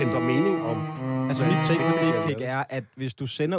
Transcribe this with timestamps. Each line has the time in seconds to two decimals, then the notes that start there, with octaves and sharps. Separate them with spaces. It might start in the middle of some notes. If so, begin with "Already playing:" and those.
Already playing: E3
0.61 D#3
1.00 C3
1.39 D#3
1.78 E3